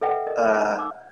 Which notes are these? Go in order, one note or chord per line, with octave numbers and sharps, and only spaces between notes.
A4 B4 D#5 E5 F#5 G5
A#4 D#5
D#4
D#4 D6 E6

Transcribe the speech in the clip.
uh,